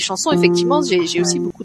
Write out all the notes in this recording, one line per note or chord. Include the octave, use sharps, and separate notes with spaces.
F3
F3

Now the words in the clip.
chansons, effectivement, j'ai aussi beaucoup